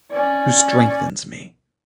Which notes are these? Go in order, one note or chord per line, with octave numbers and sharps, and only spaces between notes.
C#4 D5